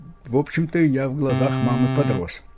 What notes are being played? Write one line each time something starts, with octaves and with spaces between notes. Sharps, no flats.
C3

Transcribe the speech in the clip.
в общем-то, я в глазах мамы подрос.